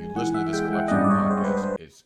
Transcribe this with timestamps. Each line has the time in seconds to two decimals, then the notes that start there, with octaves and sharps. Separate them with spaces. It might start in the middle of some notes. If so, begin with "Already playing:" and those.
Already playing: G#3 G#5
0.15 E3 F#5
0.34 E5
0.53 G#3 G5
0.73 F#5
0.88 D#5
0.91 G2 D5
1.04 D5
1.10 C#5
1.29 G#3 C5
1.44 B4
1.57 C5